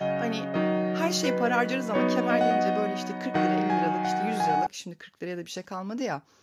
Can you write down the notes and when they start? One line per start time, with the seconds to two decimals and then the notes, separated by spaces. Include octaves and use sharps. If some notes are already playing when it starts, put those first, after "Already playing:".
Already playing: C#3 F#3 C#4 D#5 F#5
0.54 D#3 F#3 D#4 D#5
1.24 B4
1.94 F#3 B3 D#4 C#5
2.30 D#5
2.41 F#5
2.51 D#5
3.34 D#3 F#3 D#4 F#5
3.70 G#5
4.05 F#5
4.40 G#5
4.49 F#5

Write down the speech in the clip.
hani her şeyi para harcarız ama kemer gelince böyle işte 40 lira 50 liralık işte 100 liralık şimdi 40 liraya da bir şey kalmadı ya.